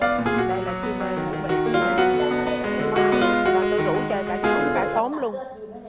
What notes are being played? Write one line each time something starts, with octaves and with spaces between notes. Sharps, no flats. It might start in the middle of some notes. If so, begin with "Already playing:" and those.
B3 D5 F5
A#2
F4 G#4
A#2 F#4
F#3
F#3
B3
F#3
D#3
D#3
D#3 F#4
A#3
F4
F#3
B3 F#4
D3
B3
B3
G#3
D3
G#3 F#4
B3
F4
G#3
G#3 F#4
G#3
D#3
G#3
G#3
G#3
B3 F4 G#4
D3
D3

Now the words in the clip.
đây là silver chuẩn bị. Và tôi rủ chơi cả nhóm cả xóm luôn